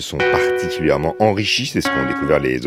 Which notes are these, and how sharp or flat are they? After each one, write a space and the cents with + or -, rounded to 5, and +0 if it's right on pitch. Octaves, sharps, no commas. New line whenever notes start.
F#4 +0 B4 +0 G5 +0
C#4 -15 F#5 -35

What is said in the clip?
sont particulièrement enrichis. C'est ce qu'ont découvert les